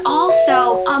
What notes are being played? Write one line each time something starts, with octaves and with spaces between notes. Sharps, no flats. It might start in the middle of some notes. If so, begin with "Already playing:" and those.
Already playing: F#4
B4
A4 E5
F#4 F#5
C#5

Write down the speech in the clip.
also a